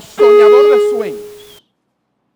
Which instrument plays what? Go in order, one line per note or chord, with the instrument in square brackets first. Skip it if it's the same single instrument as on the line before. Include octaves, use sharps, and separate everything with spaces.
[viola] G#4